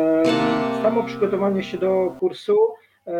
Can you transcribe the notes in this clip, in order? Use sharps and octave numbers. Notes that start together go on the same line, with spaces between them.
C3 A#3 F#5 A5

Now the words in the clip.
Samo przygotowanie się do kursu E,